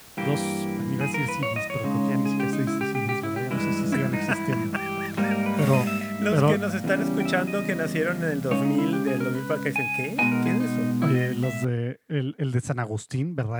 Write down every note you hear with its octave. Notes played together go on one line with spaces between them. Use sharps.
G2 E3 A#3 G4
G#4
A#4
B4
C#5
D#5
C#5
C#3 G#3 D#4
G#4
G4
D#4
E4
G4
G4
G4
E4
G4
G2 E3 G#3 E4
E4
D#4
E4
G4
G#2 G3 A#3 D#4
A#4
B4
C#5
D#5
E5
E5
E2 C#3 G3 C#4
G5
E5
D#5
C#3 G#3 D#4 C#5
D#4
E4
G4
G#4
A#4
B4
G#5
B2 G#3 B3 D#4 G#5
A#4
G#4
D#4
E4
D#5
E5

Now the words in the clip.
dos, a iba a decir CDs, pero creo que ya ni siquiera se dice CDs, ¿verdad? Ya no sé si sigan existiendo. Pero, Los pero, que nos están escuchando que nacieron en el 2000, del 2000 para acá dicen, ¿qué? ¿Qué es eso? oye, los de, el, el de San Agustín, ¿verdad?